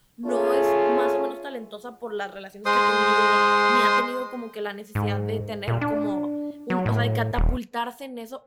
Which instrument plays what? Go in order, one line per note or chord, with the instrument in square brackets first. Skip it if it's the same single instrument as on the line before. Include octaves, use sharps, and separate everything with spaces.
[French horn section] A3 C#4 F4 G#4
[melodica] G#3 C5 C6 D#6
[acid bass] G#2
A#2
D4
F#3
A2
D#1